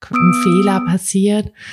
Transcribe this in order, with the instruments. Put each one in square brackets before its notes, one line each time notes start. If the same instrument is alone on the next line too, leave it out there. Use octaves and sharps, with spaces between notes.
[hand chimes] B3 D#6 E6 D7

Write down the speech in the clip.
ein Fehler passiert,